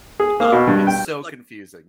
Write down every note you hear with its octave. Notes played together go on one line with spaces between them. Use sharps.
G#4
A#3
B2
G2
G5